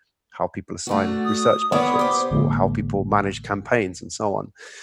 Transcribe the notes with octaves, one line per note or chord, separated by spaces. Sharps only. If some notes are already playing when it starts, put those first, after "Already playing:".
A3 D4 F#4
D#6
B3 A#4 C#5 D5 D#6
G4 C5 D6
A1 D3 G#3 A#3